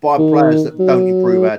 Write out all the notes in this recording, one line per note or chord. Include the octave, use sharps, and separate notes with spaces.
D#3
F#3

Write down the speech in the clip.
buy players that don't improve our